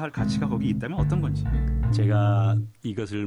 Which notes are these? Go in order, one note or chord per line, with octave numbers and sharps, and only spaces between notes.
D#1 C3 G#3 A3
G1 D3 A3
A#1 C#3 A3
A2 D4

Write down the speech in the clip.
할 가치가 거기 있다면 어떤 건지 제가 이것을